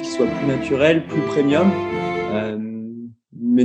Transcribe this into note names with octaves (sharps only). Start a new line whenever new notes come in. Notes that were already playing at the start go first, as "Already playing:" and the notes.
Already playing: C4 E4
D2 D3 F3
F2 E3
A2 E3 E4 G4
G2 E3 F4 A4
D2 C3 F3 F4 A4